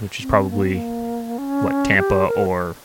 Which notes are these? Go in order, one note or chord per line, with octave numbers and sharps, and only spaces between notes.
C4
A#3
C4
A#3
C#4
G4
A#4